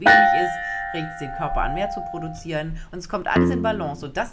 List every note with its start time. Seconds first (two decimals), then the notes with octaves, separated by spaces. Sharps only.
0.06 F5 G5 F#6 A6 A#6
3.36 F2